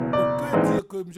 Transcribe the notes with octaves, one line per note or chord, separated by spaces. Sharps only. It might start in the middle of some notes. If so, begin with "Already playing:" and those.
Already playing: F#1 E2 B2
D5
A#1 G#2 E3 G#3 C4